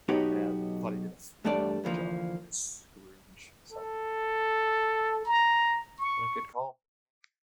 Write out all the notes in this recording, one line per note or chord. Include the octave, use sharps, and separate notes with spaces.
B1 B3 D#4 F#4 G4 C#5
E2 G2 G3 A3 D4 D5
D2 E3 F3 A#3
A4
A#5
C#6